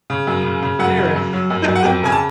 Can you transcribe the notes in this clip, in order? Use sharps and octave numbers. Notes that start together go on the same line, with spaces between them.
C#3
F#2
C#3
C#3
F#2 F#5
C#3
F#2
F#3
F#2
F#2
F#5
F2 G5
C#3 G#5
A5